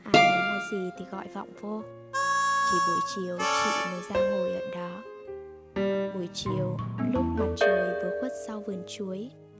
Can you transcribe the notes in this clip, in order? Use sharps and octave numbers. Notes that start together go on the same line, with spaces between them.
F5 D6
C#5
C#4 A4 D5
C5
G3
A#2 D3 D#3 D#4 C6
A#2 F#3 G#3 C#6
G3 B3 C#4
E2 E4 A5
A4 D5 D6
G#4 A#4 D5 E5 F5 G6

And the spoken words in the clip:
ai muốn mua gì thì gọi vọng vô. Chỉ buổi chiều chị mới ra ngồi ở đó. Buổi chiều, lúc mặt trời vừa khuất sau vườn chuối,